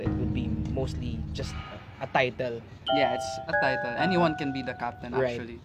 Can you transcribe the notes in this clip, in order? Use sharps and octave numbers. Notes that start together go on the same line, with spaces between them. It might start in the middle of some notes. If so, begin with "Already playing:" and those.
D#1 C#2 G#2 D#3
E5 G5 F6 F#7 G7
D5 G#5 F#6 G#6
F5 F#5 F#6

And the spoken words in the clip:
it would be mostly just a title. Yeah, it's a title. Anyone can be the captain actually.